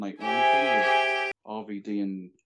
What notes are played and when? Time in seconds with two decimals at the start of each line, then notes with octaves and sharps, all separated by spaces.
0.21 G4 G#4 C5 E5 G#5
0.81 G4